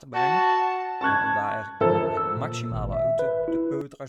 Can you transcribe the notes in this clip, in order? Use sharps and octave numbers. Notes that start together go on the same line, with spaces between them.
F#4 A5
A5 C#6 F#6 G#6
E1 F3 A4
E6
A#2
G#1
E5
B4
E4